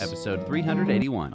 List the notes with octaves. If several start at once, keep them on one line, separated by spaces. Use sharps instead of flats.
E3
F#2
F5
D#3 G3
F#2 G3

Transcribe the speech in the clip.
Episode 381.